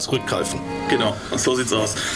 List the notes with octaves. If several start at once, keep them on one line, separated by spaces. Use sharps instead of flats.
G#2 F3 G#3 C#4 D#4 F4
G#4 A#4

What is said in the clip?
zurückgreifen. Genau, so sieht's aus.